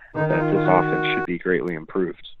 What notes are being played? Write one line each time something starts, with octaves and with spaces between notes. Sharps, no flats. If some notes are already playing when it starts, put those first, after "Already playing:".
D#3 D#4
D#4
F4
F4
F#4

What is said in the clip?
that this offense should be greatly improved.